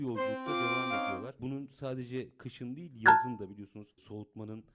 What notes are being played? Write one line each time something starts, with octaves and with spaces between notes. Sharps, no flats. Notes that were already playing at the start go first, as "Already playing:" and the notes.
C4 C5
F4 D6 D7
C#4 D#4 F5
A5 A#5 F6 F#6 G#6 A6